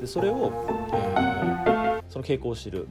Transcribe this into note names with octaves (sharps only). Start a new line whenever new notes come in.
A#2 G#5
A#2 G#5
A3 A5
A#2 G5
C3 F#5
F3
A3 F5
F5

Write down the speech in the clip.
でそれを、えー、その傾向を知る。